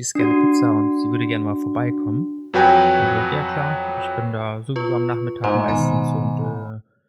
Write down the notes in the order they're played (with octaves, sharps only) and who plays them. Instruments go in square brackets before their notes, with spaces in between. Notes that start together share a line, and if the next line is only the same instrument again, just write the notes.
[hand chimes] D4 F#4
[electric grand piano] F2 F#3 F#4 B4 G5 G#5
[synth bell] F4 B4 C#6
[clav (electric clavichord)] G#2 [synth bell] D#4 C5
[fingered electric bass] B2 D#3 [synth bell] G#5 B5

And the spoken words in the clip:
isst gerne Pizza und sie würde gerne mal vorbeikommen. Habe ich gesagt, ja klar, ich bin da sowieso am Nachmittag meistens und äh,